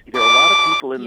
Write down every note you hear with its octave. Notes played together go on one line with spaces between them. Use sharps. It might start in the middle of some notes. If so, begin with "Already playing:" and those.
D6